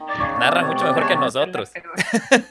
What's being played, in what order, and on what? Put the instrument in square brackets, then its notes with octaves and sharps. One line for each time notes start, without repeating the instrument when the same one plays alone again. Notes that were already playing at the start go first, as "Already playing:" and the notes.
Already playing: [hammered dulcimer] D#3
[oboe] D5
[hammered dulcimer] C#3 [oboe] C#5
[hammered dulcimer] B2 [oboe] D5
[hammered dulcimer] C3
[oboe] C#5
[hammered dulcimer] C3
[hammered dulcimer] C3 [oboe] D5
[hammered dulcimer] B2
[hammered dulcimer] C3 [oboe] C#5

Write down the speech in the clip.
narran mucho mejor que nosotros.